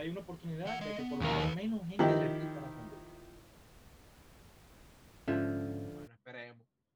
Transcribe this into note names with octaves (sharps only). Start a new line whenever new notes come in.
E3 F#5
G#3 D#5
B3
D#2 B2 A#3 C#4
A4 B4
D#3 F3 D#4 E4 G4
G#2 D3 F3 C#4 E5